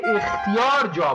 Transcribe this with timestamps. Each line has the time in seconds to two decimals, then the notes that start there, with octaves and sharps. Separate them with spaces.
0.03 F5
0.15 G#5
0.27 C6
0.38 G5